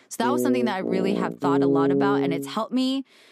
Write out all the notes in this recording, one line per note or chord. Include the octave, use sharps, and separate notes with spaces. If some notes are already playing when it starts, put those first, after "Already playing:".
B2
A#1
C#3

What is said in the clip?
So that was something that I really have thought a lot about, and it's helped me,